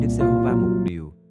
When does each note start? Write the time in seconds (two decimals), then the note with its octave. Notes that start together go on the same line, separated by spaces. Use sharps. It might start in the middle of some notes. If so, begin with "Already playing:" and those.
Already playing: C2 A#2 C4
0.20 A#2 F4
0.49 F#3